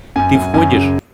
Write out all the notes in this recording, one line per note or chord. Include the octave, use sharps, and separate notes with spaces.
F#2 G#5
F#2
F#2 G#5
C#3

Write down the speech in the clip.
Ты входишь,